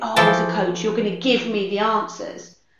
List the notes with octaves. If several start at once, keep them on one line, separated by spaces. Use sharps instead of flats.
E3 F3 A4 G5 A5